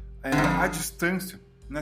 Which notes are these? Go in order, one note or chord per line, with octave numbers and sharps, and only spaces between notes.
D3
G#2
F2